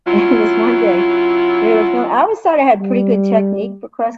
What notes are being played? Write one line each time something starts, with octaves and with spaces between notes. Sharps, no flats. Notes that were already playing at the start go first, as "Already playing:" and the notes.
F#3 C#4 E4 F4
G3